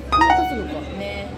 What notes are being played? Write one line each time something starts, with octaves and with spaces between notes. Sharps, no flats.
D#6
A#5
F#5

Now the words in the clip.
そんな経つのか。ね。